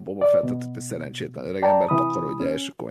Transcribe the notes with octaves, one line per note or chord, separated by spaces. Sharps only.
D5
B2
D5 G5 A5 A#5
C3 E3 B5 D#6
C#4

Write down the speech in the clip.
Boba Fettet, hogy egy szerencsétlen öreg ember takarodja, és akkor